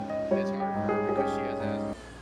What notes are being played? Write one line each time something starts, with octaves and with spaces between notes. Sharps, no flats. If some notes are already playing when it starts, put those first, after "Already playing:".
Already playing: G#2 C#4 G5
D#5
G3 C#5
G4
G#2
G#4
G#4
C#4 G4
G#2